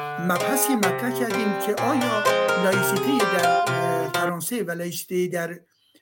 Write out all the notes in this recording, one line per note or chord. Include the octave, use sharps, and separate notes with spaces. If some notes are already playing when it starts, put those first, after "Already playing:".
Already playing: D3
G#3 C4
C3
G3 C4
A#2 C4
D4
F3 G#3 C4 C5
A#4
C3 A#4
G#4
G3 C4 G4
G4
F4
C3 F4
F3